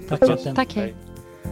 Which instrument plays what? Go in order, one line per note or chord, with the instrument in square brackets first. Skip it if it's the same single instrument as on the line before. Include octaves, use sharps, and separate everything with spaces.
[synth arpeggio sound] C4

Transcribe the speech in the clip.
Tack, puss. chatten. Tack, hej.